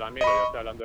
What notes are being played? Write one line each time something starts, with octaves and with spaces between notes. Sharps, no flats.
D#5 B5 C#6